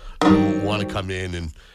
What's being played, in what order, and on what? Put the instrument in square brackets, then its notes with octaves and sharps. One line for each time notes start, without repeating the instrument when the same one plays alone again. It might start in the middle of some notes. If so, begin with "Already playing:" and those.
[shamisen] D#3 [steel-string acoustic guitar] F#3 G3 C4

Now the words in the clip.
who want to come in and